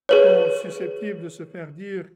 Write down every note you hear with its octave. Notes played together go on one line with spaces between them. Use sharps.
G#4 B4 C#5